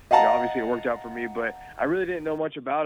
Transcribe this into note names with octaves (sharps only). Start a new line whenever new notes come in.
D#5 F5 F#5 A5 A#5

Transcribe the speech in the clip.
you know, obviously it worked out for me, but I really didn't know much about